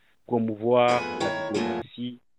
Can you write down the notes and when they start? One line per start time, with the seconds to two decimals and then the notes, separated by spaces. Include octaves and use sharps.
0.88 F2 A3 B3 G#4 B4 G#5
1.20 D#3 E4 C#5 G5 A#5
1.54 E2 F3 F#3 A3 A#3 G#4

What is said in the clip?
promouvoir la diplomatie